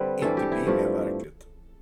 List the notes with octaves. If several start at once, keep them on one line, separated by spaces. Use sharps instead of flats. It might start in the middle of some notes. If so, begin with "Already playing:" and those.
Already playing: D3 G3 C4 B4
G2 E3 G3 A4
G4
E4
G2 F3 A3 D4